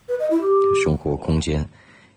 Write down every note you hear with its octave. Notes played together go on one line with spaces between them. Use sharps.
B4
D#5
E4
G4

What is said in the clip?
生活空间